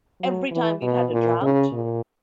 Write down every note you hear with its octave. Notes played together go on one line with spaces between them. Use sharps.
F#3
E3
B2
A#2
C#3
A#2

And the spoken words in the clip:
every time we've had a drought,